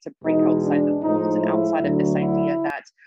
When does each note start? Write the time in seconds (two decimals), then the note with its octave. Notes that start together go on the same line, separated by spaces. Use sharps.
0.24 E2 B2 G#3 D#4
0.64 D4
1.02 A2 F3 G#3 D#4
1.41 E4
1.80 D2 D3 F#3
2.20 E4